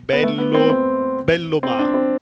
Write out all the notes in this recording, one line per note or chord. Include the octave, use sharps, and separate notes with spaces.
B3
A3
B3
C4
C4
C4
D4
C4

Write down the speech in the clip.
bello, bello ma.